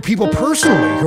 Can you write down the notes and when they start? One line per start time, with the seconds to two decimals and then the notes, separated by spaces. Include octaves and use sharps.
0.21 D#4 A#4
0.63 D#2 D#3 E3 D4 G4 G6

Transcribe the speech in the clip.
people personally who